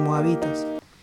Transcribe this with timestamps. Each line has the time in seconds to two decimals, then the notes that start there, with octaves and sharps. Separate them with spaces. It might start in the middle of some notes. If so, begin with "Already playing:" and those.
Already playing: A#3 D#4 G4
0.15 A#3
0.42 D#4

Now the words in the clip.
moabitas,